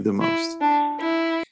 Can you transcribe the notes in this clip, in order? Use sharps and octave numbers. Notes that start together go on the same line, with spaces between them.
E4
D4
E4